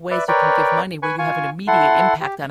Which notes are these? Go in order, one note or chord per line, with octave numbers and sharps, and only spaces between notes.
B4 D5 E5
A#4 B4 C#5 D5 G5
B4 G#5 C#6
F4 G#5 C#6
E4 A4 F#5 C6
G4